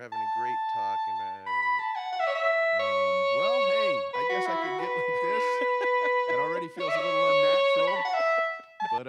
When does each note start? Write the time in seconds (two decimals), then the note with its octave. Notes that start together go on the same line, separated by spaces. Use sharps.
0.12 A5
1.46 B5
1.63 B5
1.79 A5
1.96 F#5
2.13 F#5
2.20 E5
2.27 C#5
2.35 E5
2.79 C#5
4.13 B4
4.30 F#4
4.46 E4
4.63 F#4
4.80 B4
6.80 C#5
6.88 E5
6.96 C#5
7.88 B5
7.97 A5
8.05 F#5
8.14 E5
8.80 A5